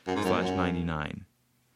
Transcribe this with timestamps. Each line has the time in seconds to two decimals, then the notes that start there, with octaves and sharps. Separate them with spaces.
0.07 F#2
0.16 G#2
0.24 F#2
0.32 A#2
0.41 F#2